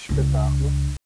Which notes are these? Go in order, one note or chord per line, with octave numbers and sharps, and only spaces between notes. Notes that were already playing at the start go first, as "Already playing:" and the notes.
C#2 D4